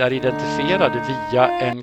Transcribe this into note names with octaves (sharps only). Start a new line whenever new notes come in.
D2 D3 D#4
F4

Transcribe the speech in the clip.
är identifierade via en